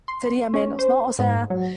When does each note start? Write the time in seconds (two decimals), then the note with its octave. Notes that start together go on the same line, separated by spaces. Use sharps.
0.08 C6
0.54 C#4
0.79 C5
1.19 G#2
1.50 F#3